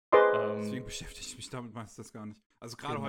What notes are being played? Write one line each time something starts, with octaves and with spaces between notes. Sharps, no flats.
G#4 B4 C5 D#5 C6 D6